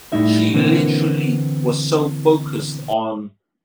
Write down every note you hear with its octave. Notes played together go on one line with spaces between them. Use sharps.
A2 G3 D#4 E5
B2 D3 E3 A#3 C4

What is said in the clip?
she literally was so focused on